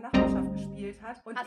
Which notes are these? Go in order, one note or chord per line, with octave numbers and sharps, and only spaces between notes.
G#1 D2 G3 C4 D#5 A#5